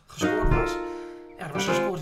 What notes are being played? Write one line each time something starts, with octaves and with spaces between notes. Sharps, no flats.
D#4 F#4 D#5 F5
F4 A4 A#4
G3 F#5
G#3 C4 F4 F5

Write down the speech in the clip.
gescoord was. Ja, er was gescoord